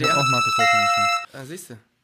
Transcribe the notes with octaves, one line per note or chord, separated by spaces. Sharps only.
E6
F5 A#6 C7